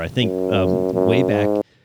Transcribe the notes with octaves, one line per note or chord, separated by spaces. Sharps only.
F#2
F#2
G#2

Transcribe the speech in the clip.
I think um, way back